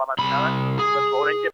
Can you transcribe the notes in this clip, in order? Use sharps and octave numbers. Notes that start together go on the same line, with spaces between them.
C2 B5
G#4